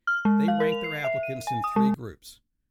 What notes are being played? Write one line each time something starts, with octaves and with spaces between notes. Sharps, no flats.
F6
G#3
F5
A#4
F7
C7
E5
D#7
G#5
D#6
G#3